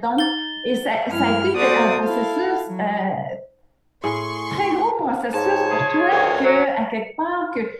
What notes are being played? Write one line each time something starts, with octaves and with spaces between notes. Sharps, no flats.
D#4 A6 G7
G2 F#3 G#3 E4 F6
B3 F#4 A4 C5 D5 D#6
E4 A4 F5
F#3
A2 G#4 C6 C#6
G#2 C#5 A5
F3 G#4
D2 A#4 B4 A5
F#3